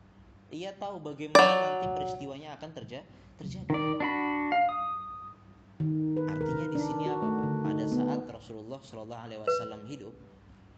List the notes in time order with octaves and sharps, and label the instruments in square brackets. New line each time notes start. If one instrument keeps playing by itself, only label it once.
[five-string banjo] F#3 D5
[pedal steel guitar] D#3 D5
D4 F#4 B5
F5
D#6
[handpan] D#3
B4
A#4
D4
F#4
A3
D3
D#4
B3
[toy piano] B4